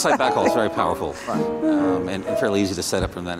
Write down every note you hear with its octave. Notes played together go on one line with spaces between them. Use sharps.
A4 F#5 G#5
E4 B4 D5 D#5 G#5
G3 C#4 C6 C#6
D#3 G#3 A#3
A1 A#4
B4 D#5 E5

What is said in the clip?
sight backhaul is very powerful um, and, and fairly easy to set up from that.